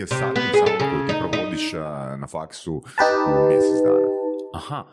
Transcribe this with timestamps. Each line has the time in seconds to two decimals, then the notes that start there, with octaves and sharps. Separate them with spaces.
0.11 C3
0.36 B3
0.54 G#4
0.66 A4
0.80 C#3
1.09 D#4
1.33 D#4
2.98 D#4 G4 B4 A5